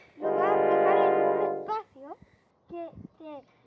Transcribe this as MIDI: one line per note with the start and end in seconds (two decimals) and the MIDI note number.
0.23 1.73 50
0.23 1.73 55
0.23 1.73 56
0.23 1.73 59
0.23 1.73 65